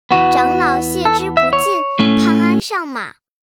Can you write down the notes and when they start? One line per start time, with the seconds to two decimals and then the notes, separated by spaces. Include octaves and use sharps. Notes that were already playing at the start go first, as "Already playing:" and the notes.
0.11 E2 E3 B3 F#4
1.05 A4
1.37 E5
1.53 C#5
1.99 A2 A3 C#4